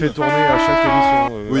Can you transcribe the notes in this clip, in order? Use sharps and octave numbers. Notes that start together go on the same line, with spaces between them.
D4
E4
C#4